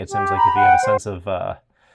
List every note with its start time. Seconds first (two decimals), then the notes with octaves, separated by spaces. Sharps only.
0.09 G4
0.35 A#5 B5
0.56 F#5 G5
0.83 C5